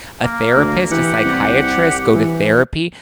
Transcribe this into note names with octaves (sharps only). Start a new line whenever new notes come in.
A#3
D2
E3 G4 F#5
C2
E3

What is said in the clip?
a therapist, a psychiatrist, go to therapy.